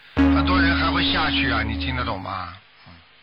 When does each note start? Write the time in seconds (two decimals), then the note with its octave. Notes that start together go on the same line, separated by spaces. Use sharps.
0.17 D#2 C#4